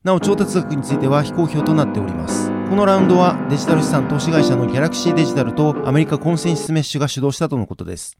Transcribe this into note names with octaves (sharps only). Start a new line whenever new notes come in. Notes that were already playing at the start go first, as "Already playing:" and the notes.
G#1 G2 D#3 G#3 B3
G#1 G2 D#3 G#3 B3
G#1 G#2 G3 B3 D#4
G#1 G#2 G3 B3 D#4
F1 F2 D#3 G3 B3
F1 F2 D#3 G3 B3
G2 F3 B3 D4 F4
G2 F3 B3 D4 F4
D2 D3 G#3
D3 G#3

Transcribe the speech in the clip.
なお調達額については非公表となっております。このラウンドはデジタル資産投資会社のギャラクシーデジタルとアメリカコンセンシスメッシュが主導したとのことです。